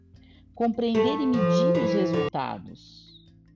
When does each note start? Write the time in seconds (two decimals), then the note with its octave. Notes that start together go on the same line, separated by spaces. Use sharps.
0.95 A3
1.34 F3
1.75 E3
2.13 D3